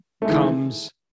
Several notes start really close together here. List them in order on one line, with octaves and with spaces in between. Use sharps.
A3 G#3 D#3 E3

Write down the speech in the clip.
comes